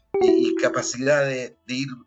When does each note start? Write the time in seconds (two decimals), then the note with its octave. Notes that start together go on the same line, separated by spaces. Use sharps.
0.14 G4
0.21 F#4
0.28 E4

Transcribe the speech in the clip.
y, capacidad de, ir